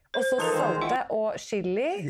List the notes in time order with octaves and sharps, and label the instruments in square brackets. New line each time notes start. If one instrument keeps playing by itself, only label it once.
[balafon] C5
[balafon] E3 A#4 A5 [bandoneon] F3 D#4 A4
[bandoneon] D#3 G#3 C5
[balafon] E4 F4 F#5 [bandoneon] E5 E6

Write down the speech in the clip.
Och så salte och chili.